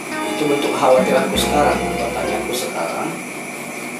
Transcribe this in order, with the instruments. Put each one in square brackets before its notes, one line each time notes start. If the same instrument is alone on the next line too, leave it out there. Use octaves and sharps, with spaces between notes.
[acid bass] D#4 [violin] G#4 D6
[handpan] F#3 G3 A#3 [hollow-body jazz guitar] C4 C#4 [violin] D6
[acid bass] C2 [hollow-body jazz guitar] A3 C#4 [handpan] A#3 F4 [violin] B4 F5
[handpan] F#4 [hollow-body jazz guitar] C5